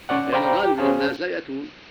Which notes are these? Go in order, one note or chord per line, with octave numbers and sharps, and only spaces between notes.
C#4 C#5 D5 F#5
C5 D5 F5 G5 A#5 B5
G4
C#4 G#4 C5 F5 A5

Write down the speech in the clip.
لأن الغالب من الناس لا يأتون